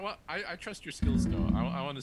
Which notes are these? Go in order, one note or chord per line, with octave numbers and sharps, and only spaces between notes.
F4
F#3
E4
G3
F3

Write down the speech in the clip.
want. I, I trust your skills, Noah. I, I want to